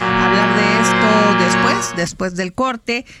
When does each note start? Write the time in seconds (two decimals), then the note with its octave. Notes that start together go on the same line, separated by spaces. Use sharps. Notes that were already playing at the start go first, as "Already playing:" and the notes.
Already playing: A#2 F#3
0.83 C5
1.52 C#5